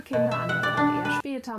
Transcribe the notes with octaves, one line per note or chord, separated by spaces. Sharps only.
B2
E5
F#5
D5
D4
B4